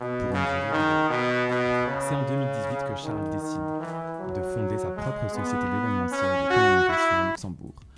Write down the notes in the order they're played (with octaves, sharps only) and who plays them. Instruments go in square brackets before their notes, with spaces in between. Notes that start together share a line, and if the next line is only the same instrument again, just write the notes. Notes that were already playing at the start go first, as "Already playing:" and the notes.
Already playing: [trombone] B2
C#3
D#3
B2
B2
C#3
D#3
D#3
E3
F#3
G#3
B3
C#4
F#4
E4